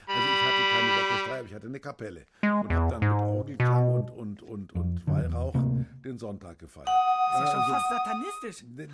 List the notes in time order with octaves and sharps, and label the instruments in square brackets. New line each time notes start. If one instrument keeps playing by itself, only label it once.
[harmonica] G3 B5
[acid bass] G#3
E2
G#2
B2
[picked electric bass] F2
F#2 D3
E2
D1 C3 A3 A#3
[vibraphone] F#5 [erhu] D#6